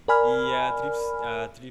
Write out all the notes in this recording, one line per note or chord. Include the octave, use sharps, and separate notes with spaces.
A#4 D5 G#5 B5 F6